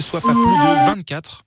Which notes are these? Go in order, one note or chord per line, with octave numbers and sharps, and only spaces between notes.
A#3 C6
C6
A#5
D4 A5
G5
G5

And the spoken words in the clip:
soit pas plus de 24